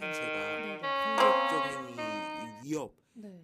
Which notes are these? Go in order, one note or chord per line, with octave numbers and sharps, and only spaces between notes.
D#3
C#4
A#3 C4
D#4